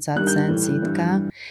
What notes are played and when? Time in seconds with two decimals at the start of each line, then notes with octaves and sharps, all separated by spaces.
0.16 G2 D#3 G3 F#6
0.27 G6
0.49 A2 E3 G3
0.82 G2 E3 G3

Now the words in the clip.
AdSense и така.